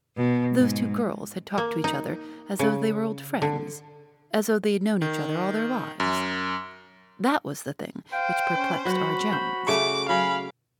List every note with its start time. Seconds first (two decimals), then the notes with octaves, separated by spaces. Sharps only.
0.16 B2
0.58 G#2
1.58 A#3
1.84 D#4
2.59 C#3
3.42 D3
5.02 D#3
6.00 F#2
8.13 C5 F5 G5
8.55 C#4
8.85 F#3 F#4 F#5 B5
9.32 C5
9.68 C#3 A3 D6
10.09 F#3 F5 G#5 B5